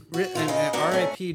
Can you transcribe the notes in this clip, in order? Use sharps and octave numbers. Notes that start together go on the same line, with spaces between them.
F#4
E3 A3 F4
C#3 D#5
F#3 A#3 D4 F#5
A3 C#4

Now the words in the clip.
ri- I mean, R.I.P.